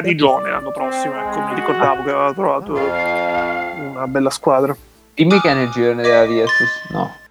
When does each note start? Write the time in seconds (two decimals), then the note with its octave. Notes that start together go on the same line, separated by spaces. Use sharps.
0.21 D5
0.78 C4
1.15 G#3
1.50 F#4
2.76 F2 F5
5.30 G#5 D6 D#6 F6 F#6
6.04 D#5 D6 B6 D#7
6.47 C6 A6